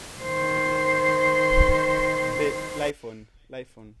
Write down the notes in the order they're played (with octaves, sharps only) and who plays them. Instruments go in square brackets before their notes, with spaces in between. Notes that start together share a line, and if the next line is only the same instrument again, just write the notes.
[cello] D#3 C5